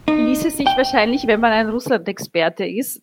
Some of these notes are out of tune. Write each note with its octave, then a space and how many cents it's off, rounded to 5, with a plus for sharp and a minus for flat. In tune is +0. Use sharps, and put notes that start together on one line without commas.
D#4 -30
G5 -5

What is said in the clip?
Ließe sich wahrscheinlich, wenn man ein Russland-Experte ist.